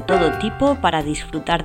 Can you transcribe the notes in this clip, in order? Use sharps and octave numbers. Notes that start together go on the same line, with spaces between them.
F#4 G4 F5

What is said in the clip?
todo tipo para disfrutar